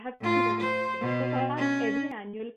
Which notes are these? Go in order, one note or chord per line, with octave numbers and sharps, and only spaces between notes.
A2 F4
C5
B2
C#4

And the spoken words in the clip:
have to do something. So for our every annual